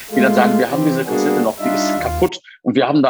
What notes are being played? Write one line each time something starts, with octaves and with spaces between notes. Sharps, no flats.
G#3 A3 F4
E3 C4 G4
G3 A#3 B3 D4 F#4 G#4
G3 D4 D#4 F4 E5
D#2 F4